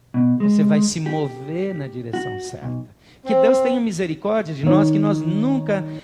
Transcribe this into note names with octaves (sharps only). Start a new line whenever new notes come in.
B2
G#3
G4
F#4
B1
C4
D#3 C#5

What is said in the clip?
E você vai se mover na direção certa. Que Deus tenha misericórdia de nós, que nós nunca